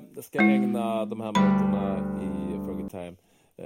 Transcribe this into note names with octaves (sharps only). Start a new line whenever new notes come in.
G#3 E4
D2 G3 B4 B5